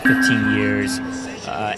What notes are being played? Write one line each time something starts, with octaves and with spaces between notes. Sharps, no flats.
C4 G6 G#6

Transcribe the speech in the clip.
15 years. Uh,